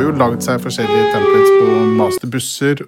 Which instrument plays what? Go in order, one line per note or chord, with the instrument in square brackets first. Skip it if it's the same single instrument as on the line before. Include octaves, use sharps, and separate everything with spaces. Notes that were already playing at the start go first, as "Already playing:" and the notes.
Already playing: [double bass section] F#2 D3 F#3 B3
[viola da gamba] G#4
G4
F#4